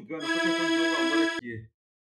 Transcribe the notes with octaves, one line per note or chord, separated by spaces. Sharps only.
E4 G#6